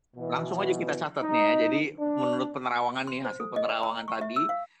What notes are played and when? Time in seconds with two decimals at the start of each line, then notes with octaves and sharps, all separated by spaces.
0.15 B2 E3
1.21 D#4
1.99 D4
3.07 C6
3.25 C5
3.40 A4
3.56 D#5
3.69 D5
3.83 A#5
4.08 C#6
4.21 E5
4.36 E6
4.49 F5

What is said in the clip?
Langsung aja kita catat nih ya. Jadi menurut penerawangan nih hasil penerawangan tadi